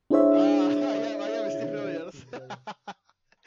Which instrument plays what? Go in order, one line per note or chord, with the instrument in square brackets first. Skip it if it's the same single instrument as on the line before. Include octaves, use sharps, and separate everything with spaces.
[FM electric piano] D4 E4 G#4 C5 C#5 E5